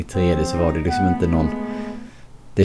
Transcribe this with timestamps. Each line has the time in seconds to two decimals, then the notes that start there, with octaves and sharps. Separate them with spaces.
0.14 F3 C4
0.53 D#4
0.89 A3 B3 F#5
1.33 G#3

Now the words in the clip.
i tredje så var det liksom inte någon, det